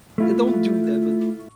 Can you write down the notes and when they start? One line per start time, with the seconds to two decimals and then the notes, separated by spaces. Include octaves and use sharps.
0.18 A3 E4 F4